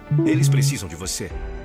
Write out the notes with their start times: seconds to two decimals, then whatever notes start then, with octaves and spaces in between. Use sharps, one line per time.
0.11 D3
0.19 E4
0.26 D#4
0.34 C3
0.41 C#3